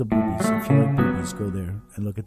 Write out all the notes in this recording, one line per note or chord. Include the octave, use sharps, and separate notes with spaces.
A2
F#3
A3
C#3
F#3 B3